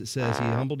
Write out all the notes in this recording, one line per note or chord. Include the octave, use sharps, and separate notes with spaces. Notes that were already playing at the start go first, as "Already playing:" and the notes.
C#2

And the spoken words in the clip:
it says he humbled